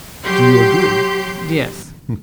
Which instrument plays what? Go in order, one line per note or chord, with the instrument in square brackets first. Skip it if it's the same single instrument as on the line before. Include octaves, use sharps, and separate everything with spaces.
[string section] F#3 G4 C6 G6